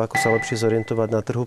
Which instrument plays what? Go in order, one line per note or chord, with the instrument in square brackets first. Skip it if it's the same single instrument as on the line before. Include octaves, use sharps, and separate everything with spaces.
[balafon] G5 [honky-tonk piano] B6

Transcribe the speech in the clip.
ako sa lepšie zorientovať na trhu